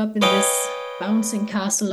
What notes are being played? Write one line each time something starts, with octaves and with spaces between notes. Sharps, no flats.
B4 C#5 D#5 F5 G5 G#5